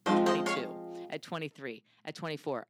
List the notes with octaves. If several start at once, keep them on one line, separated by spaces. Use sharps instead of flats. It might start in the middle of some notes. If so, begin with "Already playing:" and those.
F3 G#3 C4 F4 C5
C5 D#5
C#5 F5